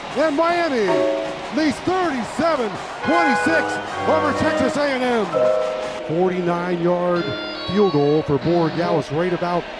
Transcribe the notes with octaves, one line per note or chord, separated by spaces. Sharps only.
D#4 F#4 G4 C#5 E5 A#5
B4 G#5 C6
G#2 G4 G#4 F#5
G2 F#4 C#5 F5 G5
G3 D#4
B4 C5 D#5 E6
G#2 F4 F5
C#5
E3 F#3 F4
G#3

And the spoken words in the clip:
And Miami leads 37-26 over Texas A&M. 49-yard field goal for Borregales, right about